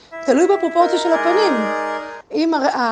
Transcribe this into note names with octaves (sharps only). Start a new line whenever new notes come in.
E4 E5
D#4 A#4
G#3 G#4 D5